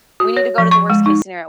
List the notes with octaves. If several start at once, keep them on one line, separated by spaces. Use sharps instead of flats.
F#4
C#5
F3
C#6
G#3
D#4